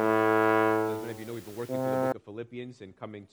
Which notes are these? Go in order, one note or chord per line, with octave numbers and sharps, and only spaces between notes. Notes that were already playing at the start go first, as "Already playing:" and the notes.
Already playing: A2
C3